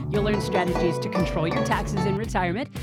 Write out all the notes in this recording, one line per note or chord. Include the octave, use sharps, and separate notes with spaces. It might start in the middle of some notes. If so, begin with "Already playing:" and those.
Already playing: D2
C#5
A3
B4
F#3
B4
A3 B4
A3
D5
D2
D5
A3 C#5
D2
A4